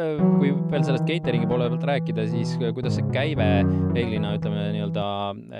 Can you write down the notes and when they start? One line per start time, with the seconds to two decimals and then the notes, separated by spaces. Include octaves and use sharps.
0.19 E3 F#3
0.71 D#3
1.24 D#3 E3
1.38 F#3
1.51 E3
1.64 E3
2.30 B2
2.83 G#2 D#3
2.96 C#3
3.09 B2
3.23 C#3
3.36 F#2 C#3
3.63 D#3
3.90 E3
4.02 F#3
4.16 E3
4.29 E3
4.42 E3